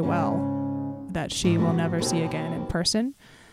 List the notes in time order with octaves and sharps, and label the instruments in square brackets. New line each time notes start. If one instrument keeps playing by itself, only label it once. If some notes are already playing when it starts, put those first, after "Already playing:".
[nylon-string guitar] G#2 C#3 C#4
G#2 F3
G#2 C3 B3 F#4
D#2 B2 D#3 C4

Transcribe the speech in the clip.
well that she will never see again in person.